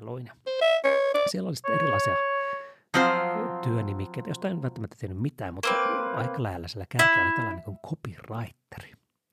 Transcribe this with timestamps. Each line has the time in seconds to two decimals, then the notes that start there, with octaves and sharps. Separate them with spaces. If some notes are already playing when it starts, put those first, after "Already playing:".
0.46 C5
0.61 E5
0.84 C#5
1.14 D5
1.65 C#5
2.94 F3 F#3 C4 F4 C5
5.63 A#3 C4 B4
6.99 E4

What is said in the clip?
loin. Siellä oli sitten erilaisia työnimikkeitä, josta en välttämättä tiennyt mitään, mutta aika lähellä siellä kärkeä oli tällainen kuin copywriteri,